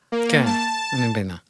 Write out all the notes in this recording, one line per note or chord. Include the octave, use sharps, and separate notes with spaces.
A#3
A5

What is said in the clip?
כן, אני מבינה.